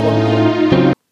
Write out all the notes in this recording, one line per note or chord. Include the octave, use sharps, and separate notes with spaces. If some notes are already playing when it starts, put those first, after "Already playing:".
Already playing: A2 A3 C#4 D#4
F4
C#3 F#3 C4